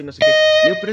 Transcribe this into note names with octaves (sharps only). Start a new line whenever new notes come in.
D#5